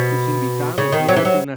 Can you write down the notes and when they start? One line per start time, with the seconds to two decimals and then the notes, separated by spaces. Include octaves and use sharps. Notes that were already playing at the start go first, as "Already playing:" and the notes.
Already playing: B2
0.78 C#3
0.92 D#3
1.08 F#3
1.16 E3
1.25 F#3